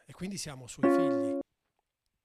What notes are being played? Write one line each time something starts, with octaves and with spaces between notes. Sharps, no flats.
C#4 F4